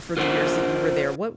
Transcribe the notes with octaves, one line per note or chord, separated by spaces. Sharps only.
F4 A#4 C5 F#5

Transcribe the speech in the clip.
for the years that you were there? What